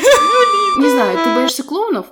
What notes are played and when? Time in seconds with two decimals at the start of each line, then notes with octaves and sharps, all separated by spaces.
0.14 D6
0.81 B4
1.15 E4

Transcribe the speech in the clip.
Не знаю, ты боишься клоунов?